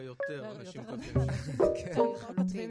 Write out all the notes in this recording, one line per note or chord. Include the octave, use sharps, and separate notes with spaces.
C#5 G#6
D#2 C3 C#5
F4 G4 A#4 B4 D5 D#5
B3 G#4 A#4 D5 A#5
F#3